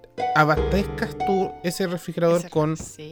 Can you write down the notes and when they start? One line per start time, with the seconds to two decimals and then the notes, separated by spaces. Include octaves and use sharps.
0.18 B4 F5 F#5
0.56 C2 D3 G#4 A#4
1.20 F#5